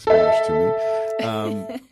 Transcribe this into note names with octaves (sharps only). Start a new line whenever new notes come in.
A4 E5